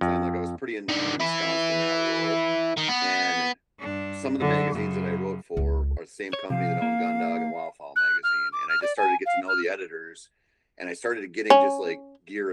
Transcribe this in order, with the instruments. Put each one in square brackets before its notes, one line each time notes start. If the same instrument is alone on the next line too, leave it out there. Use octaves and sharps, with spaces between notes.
[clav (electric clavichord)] F2
[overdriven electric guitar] D#3 D4
E4 B4
D#3
B3
[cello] G2 D4
F#2 D3
F#2 C#3
[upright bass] C#2
[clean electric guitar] C#5
[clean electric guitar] C3 F3 [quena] F5
[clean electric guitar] A#3
[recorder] F#6
F6
D6
F6
D5
G#5
F5
F6
[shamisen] C#4